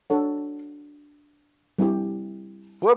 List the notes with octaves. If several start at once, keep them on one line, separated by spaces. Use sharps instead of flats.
D4 F#4 A4 C#5 F#5
G3 C4 E4 G4